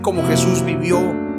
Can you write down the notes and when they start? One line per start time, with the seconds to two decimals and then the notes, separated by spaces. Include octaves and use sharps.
0.13 F2 C3 E4